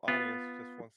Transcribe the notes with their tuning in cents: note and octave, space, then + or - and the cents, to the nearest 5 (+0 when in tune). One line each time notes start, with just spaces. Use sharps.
B3 +0 F4 +0